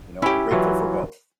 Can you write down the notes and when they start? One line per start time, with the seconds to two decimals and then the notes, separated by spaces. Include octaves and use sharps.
0.22 C#4 E4 G4
0.51 E3 F#3 F4